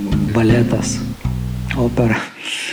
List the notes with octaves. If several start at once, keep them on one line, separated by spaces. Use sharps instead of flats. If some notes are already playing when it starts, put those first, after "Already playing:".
G1 D2
E2
D1 A#2 G#3 C4
B1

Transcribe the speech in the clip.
baletas, opera